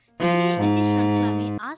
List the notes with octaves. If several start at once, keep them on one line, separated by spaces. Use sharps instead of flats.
F3
G#2